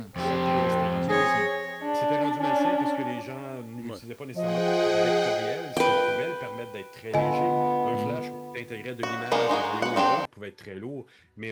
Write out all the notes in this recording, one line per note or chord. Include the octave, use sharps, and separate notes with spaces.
F2 C4 G4
C4 G#4 C#5 A#6
D4
C#4 D4
F3 G#4 D#5 F#5 G5
B4 G5
D3 B3 F4 A4 D#5 G#5
F#4
G#3 A#3 B3 D4 D#4
G#3 D#4 F#4 G#4
B3 F#5
F3 C4 D4 G4